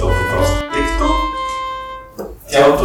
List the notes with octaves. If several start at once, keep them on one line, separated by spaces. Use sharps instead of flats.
B4
D4
E4
C5
C5